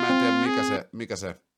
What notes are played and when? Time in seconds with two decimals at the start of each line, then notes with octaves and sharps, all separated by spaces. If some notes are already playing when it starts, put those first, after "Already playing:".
Already playing: F4
0.10 C4
0.46 G#4